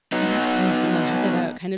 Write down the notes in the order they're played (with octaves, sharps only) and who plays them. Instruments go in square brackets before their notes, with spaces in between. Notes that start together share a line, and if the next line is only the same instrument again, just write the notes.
[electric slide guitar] F#3 B3 D#4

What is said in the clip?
Mhm. Und, und dann hat er da keine